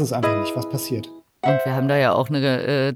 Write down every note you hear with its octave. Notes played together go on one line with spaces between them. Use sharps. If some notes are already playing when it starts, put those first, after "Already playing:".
E4 G#4 B4 D#5
C5 E5 F#5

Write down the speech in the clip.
es einfach nicht, was passiert. Und wir haben da ja auch eine äh,